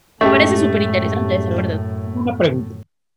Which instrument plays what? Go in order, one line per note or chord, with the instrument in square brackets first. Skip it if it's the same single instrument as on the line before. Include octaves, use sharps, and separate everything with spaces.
[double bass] F#2 A2 [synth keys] G#3 C#4 G4 [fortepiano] A3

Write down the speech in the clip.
me parece súper interesante esa parte. una pregunta.